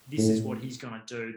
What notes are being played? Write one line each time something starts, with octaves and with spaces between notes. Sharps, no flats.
A2